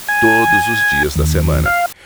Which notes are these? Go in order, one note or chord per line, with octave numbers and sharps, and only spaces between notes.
G#5
D#2
F5